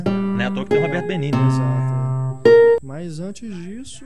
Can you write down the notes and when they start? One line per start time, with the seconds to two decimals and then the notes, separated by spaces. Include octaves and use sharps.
0.06 G3
0.71 G#4
1.33 C3
2.45 A#4